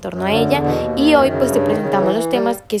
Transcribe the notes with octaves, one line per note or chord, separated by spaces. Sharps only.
F#2
D3
E2
B2
D#2
D#3
F#2
C#3
G2
D#3
C#3
E3
E3
G3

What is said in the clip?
torno a ella y hoy pues te presentamos los temas que